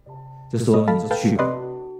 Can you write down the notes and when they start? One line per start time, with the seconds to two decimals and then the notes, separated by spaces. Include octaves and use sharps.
0.74 D#5
0.88 A4 F5 A5 B5
1.11 A4 B4 F5 G5 A5
1.39 C3 B4 D5 D#5 C6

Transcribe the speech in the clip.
就说你就去吧，